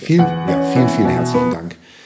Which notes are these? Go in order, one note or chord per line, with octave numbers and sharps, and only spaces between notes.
E2 F#5
C#4
E3
B2
B3